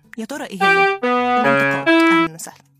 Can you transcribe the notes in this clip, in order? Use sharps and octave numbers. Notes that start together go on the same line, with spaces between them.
G4
B3
C#3
E4